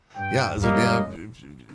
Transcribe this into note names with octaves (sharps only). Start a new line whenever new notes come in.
G2 G5
F#2 G3 G#3 A#3 D#5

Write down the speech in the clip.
Ja, also der,